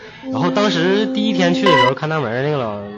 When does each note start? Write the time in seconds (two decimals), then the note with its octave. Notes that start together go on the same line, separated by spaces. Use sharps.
0.24 C4
1.66 C5 B5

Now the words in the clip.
然后当时第一天去的时候，看大门那个老